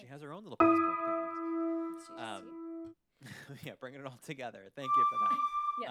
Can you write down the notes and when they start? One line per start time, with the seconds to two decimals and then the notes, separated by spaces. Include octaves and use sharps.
0.60 E4 D#6
4.82 D6